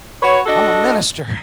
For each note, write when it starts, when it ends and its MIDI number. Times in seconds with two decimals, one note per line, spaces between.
0.23 0.40 66
0.23 0.40 71
0.23 0.40 73
0.46 0.99 62
0.46 0.99 66
0.46 0.99 69
0.46 0.99 75